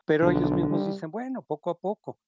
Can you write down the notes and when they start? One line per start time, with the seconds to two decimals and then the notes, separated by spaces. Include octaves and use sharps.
0.22 B1 D3
0.70 G3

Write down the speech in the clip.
Pero ellos mismos dicen, bueno, poco a poco.